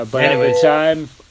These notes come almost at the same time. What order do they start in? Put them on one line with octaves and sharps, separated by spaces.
A5 F5 B4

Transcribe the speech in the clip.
So, but at the time,